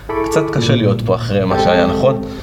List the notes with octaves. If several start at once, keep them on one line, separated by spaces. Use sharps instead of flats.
E4 G#4 A4 B5 C#6 D6
A#2
G#3 C4 G4 A4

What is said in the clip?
קצת קשה להיות פה אחרי מה שהיה, נכון?